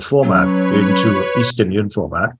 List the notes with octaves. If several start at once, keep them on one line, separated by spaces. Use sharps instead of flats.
F#3 C#4 B4 C#5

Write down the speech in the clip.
format into East Indian format.